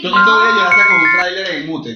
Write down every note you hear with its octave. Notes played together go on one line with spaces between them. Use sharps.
C6 F6
C#7
C7
A6